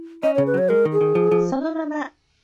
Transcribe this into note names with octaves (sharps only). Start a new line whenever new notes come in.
C#4 D#5
C#5
C#3
B4
F#3 C#5
G#3 A#4
D#3
G#4
D#3
F3
F3